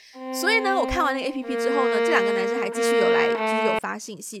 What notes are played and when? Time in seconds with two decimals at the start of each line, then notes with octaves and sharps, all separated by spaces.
0.18 C4
1.46 A#3
2.74 A#3
3.38 A3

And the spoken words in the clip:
所以呢，我看完那个 A P P 之后呢，这两个男生还继续有来，就是有发信息。